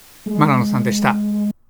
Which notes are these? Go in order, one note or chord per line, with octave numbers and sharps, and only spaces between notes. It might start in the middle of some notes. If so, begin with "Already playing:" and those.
G#3